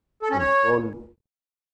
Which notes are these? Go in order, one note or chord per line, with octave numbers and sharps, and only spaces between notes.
A4
C#4
C#5